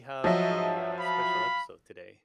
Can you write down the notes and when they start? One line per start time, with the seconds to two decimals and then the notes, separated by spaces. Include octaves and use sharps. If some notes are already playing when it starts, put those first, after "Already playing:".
0.24 F3 F#3 D#5 E5
0.99 F5 B5